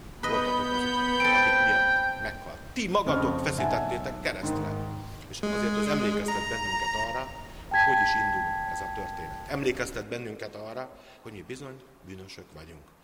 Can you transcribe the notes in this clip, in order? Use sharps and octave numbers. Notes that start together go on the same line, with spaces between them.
B3 B4 D#5 B5 G6
C4 A4 G5 D7
F2 C#3 C4 D4 C#6 F6
B1 D#4 E5 F#5 G#5 A5
G#2 D#3 G#3
G#3
A#5
G5 A5 G#6 B6